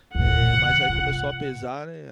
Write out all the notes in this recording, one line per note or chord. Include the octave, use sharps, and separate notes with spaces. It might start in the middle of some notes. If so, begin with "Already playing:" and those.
D#2 A#2 F#5
C#3 E3
C3 F4